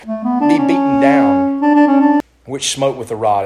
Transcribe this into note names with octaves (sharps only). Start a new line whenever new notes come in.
A3
B3
D4
C#4
D4
D4
C#4
D4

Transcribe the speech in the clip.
be beaten down, which smote with a rod.